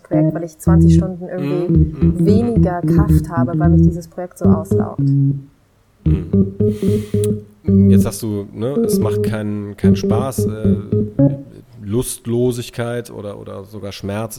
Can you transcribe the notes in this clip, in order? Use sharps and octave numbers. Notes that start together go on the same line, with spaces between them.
D#3 D#4
E2 E3
E3
D#2 D#3
E2 E3
E3
G2 G3
E2 E3
D#3
E3
D#2 D#3
D#2 D#3
B2
D#3
E2 E3
G2 G3
G#2 G#3
C#3
D#2 D#3
G2 G3
G#2 G#3
G3
G#2 G#3
G#2 G#3
G2 G3
A#3
G#3
G3
G#2 G#3
G2 G3
G3
G#2 G#3
G#2 G#3
G2 G3
G#2 G#3
C#3 C#4